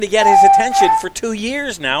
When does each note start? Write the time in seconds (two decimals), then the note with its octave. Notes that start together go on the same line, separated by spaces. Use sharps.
0.19 A5
0.28 G5
0.72 G5
0.81 A5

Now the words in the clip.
to get his attention for two years now,